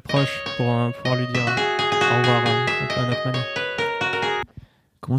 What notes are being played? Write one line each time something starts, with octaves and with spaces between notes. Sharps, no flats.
D#5
C#5
C#5
D#5
E5
F#4
G#4
G#4
G#4
F#4
G#4
G#4
E5
D#5
D#5
C#5
B4
A#4
F#4
A#4
G#4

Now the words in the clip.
proche pour euh, pouvoir lui dire au revoir euh, un peu à notre manière. Comment